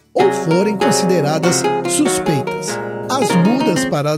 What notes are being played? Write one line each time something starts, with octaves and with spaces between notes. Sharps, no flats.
C2 C3 F#3 G#4
A#4
C2 C3 F#3 G#4
C#2 C3 F3 F#4
G#4
F4
D#2 D#3 F#3 F#4
G#4
A#4
C2 A#2 G#3
G#4
D#2 C#3 F3 G#3 A#4
D#4
D#4
C4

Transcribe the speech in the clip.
ou forem consideradas suspeitas. As mudas para